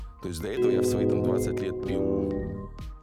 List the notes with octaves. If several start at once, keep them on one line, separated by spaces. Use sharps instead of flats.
G#2 B2 F#4
G2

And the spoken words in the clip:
То есть до этого я в свои там 20 лет пил